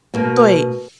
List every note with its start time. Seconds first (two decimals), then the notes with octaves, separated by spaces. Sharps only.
0.14 B2 A#3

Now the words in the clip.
对